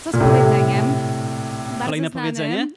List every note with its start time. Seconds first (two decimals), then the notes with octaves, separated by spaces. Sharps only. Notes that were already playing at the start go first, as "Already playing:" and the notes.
0.13 A#2
0.20 A2 C3